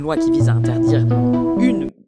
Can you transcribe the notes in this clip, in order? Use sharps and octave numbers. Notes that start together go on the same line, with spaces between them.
E4
A#2
E4
A#2
B3
E4
G3